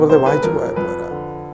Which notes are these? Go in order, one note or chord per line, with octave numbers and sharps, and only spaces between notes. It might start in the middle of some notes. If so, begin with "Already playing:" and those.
Already playing: B2
E1 C5
B4
F2 A#4
F2 B4
D3